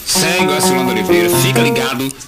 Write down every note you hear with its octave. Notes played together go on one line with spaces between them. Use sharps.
F#3
F#3
F#3
F#3
F3
C3
A#3